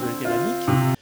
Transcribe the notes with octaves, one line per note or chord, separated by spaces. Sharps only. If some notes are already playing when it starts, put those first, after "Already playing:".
Already playing: D3 C4
F4
C3